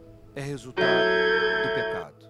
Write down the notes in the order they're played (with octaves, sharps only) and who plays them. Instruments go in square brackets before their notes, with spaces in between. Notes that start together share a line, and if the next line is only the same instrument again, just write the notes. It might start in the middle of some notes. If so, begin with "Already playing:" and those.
[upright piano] F#3 E4 [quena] A4 [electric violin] G6 G#6